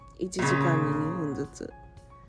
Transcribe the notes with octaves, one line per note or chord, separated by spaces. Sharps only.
A#2 C#3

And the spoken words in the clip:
1時間に2分ずつ。